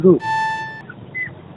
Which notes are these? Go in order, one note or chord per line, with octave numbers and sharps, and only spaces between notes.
A5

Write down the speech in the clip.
luz.